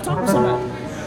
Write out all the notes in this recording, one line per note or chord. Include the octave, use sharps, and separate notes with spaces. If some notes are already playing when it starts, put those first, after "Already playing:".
D3
F#3
B3
G3
B2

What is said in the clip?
talk to somebody.